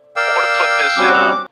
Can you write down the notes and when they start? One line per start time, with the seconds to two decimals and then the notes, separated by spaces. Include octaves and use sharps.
0.16 A#4 D5 F5 G5 D6 E6
0.97 G3 C4 C#4 F#4 D6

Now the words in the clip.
or to put this in a